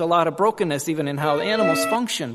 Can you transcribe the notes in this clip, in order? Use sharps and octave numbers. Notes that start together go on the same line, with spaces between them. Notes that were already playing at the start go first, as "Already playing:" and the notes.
A#4
C#4 E5